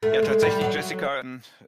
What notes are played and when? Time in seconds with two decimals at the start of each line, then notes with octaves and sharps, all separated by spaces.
0.03 A3
0.23 G#3
0.42 G3
0.61 F#3